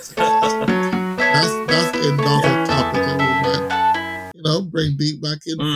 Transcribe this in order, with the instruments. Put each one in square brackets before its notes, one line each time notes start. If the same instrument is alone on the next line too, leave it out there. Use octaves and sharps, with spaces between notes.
[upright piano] A3 [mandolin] C#5 A5
[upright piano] A3 [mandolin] C#4
[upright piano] F#3 [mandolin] A4 C#5
[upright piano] F#3 [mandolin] F#4
[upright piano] B3 [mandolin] C#5 E5 A5
[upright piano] A3 [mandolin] F#4
[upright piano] B3 [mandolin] C#5 E5 A5
[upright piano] B3 [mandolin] E4
[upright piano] A3 [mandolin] C#5 A5
[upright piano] E3 [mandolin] C#4
[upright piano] E2 [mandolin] A4 E5 A5
[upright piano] F#2 [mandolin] B3
[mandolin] A4 E5
B3
A4 F#5 A5
E4